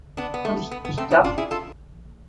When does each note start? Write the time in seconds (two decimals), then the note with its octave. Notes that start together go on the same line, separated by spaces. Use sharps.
0.17 B3 D4
0.34 B3
0.45 A3
0.71 B3
0.85 B3
0.98 A3 C4
1.11 B3 D4
1.24 D4 F4
1.38 E4 G#4
1.51 F4 A4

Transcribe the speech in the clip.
Und ich, ich glaube,